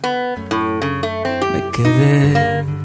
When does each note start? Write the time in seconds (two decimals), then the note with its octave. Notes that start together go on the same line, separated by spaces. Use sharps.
0.04 B3
0.51 A2
0.82 C#3
1.03 A3
1.25 C4
1.42 G4
1.85 D#4
2.35 A#3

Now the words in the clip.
me quedé